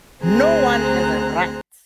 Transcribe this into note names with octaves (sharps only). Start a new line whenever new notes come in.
D2 C4 G#4 C5 A#5 F#6